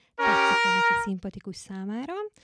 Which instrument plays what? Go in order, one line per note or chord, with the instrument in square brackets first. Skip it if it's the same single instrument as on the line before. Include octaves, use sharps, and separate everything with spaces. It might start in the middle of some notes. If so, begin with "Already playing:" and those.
[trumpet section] C#4 G4 A#4